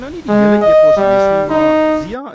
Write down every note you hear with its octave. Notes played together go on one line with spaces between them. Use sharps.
G#3
D#5
G3
D#4